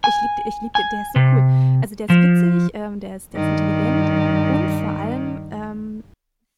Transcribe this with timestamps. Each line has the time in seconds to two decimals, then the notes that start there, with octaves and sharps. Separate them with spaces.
0.04 G#5
0.75 G#5
1.16 C3
2.10 F3
3.34 G2 D#3